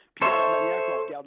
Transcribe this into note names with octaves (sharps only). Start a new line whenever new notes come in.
A4 C5 C#5 E5